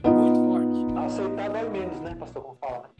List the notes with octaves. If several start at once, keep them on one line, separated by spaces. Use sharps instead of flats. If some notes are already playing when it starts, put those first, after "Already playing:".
B3 D#4 F4